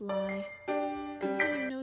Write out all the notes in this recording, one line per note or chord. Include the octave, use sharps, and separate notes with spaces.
D5
C7
D4 G4
G3
D5 G6 B6 D7